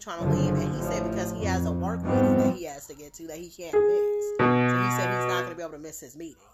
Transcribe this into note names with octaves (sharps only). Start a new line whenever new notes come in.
F#1 D3 F3
A1 F3
F2
G#2 F3 G3 B3 C4
G#4
B2